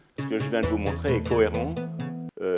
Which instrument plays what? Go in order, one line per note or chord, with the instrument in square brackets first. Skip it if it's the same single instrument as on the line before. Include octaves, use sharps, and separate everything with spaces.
[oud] C#3 [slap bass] C#4
[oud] C#3
[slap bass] E2 [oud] E3
[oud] C#3
[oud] B2 [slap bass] A3
[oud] E3
C#3
[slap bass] E3 [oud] B3
[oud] B3
[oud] C#3 [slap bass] B3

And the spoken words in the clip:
ce que je viens de vous montrer est cohérent,